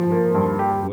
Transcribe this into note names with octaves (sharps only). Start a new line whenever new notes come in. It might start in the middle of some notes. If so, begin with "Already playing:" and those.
Already playing: F3
A#3
G2
G4